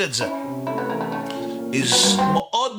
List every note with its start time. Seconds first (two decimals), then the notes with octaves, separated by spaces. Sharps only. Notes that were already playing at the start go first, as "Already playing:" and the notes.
0.21 C#4 E4
0.44 C3
0.67 A3 E4
0.78 B3
0.89 E3 A#3
1.01 A3
1.12 A3 C#4
1.35 A#2
1.58 A#3
1.81 F#3
1.92 B3
2.03 G2 A#3
2.18 C4